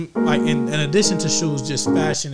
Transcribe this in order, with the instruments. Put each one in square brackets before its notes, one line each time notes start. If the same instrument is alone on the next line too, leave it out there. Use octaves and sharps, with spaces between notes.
[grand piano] G#3 F#4 A#4 [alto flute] A#3
[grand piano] G#3 D#4 A#4
[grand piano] A#2 G#3 F#4 A#4 [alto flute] C#4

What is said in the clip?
like in, in addition to shoes, just fashion